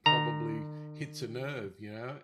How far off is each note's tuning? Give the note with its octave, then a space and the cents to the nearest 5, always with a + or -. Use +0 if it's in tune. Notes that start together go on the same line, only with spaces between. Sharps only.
D3 +45 A#5 +0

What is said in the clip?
probably hits a nerve, you know.